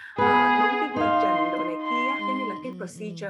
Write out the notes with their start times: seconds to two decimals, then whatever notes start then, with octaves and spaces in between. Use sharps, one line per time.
0.18 B3 G#4 B4
0.96 D#4 F5 C6
1.82 C6